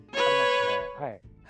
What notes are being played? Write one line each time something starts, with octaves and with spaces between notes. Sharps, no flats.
B4 C#5